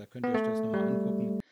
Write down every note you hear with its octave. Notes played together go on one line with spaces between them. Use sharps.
B3
A3
G3